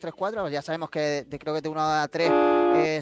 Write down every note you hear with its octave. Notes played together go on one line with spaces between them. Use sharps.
D4 F4 G#4